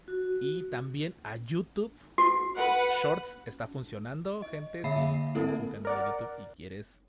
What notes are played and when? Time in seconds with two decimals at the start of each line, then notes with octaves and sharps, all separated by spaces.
0.08 F#4
2.18 F#4
2.56 B4 F#5
4.42 D#5
4.84 D3 A#3 E5 F5 B5 C7
5.35 A#3 C4 E4 A4 A#4
5.85 A#4 D5 F#5